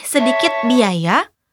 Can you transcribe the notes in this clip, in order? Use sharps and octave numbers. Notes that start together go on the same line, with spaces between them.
C#5 E5 A5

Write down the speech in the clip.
sedikit biaya